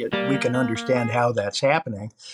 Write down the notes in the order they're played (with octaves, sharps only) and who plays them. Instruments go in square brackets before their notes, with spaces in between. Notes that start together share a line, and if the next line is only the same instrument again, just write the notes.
[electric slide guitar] G3 [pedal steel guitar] A#3
[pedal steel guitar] A#3
A#3
A#3
G#4